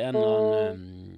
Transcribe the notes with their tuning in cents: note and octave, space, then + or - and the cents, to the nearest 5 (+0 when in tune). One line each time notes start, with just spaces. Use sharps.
A3 -30